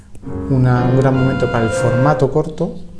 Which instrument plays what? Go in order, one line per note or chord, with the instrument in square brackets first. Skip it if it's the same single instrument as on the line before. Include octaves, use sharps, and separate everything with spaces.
[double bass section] C#2 F#2 C#3
[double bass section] D3 F3 [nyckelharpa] C4 F4
[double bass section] F#1 [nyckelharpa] B4 F5
[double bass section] B2 D#3 [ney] C5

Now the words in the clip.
una, un gran momento para el formato corto,